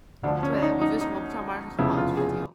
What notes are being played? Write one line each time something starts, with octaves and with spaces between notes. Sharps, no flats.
D2 D3 F3 D4
C#4
D4
D#4
D#4
D#4
F1 E2 C#3 F3 E4
F4
G#4